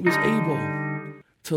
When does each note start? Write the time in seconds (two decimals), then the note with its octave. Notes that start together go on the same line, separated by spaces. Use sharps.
0.07 D3 G3 D#4